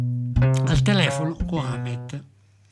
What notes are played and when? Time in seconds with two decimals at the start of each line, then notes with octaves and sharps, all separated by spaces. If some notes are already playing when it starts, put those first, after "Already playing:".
Already playing: B2
0.36 B2
0.41 C3
0.74 C3
1.06 C#3
1.40 F3
1.56 C3
1.73 B2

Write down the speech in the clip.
al telefono con Ahmed.